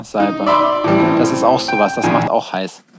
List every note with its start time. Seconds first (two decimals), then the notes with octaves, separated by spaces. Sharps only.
0.20 D#4
0.46 D5 E5 B5 C6 D6
0.84 A2 E3 G3
1.00 A2 C4
1.68 G5
2.03 A#1 A#2 D#3 G#5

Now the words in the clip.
Das ist auch sowas, das macht auch heiß.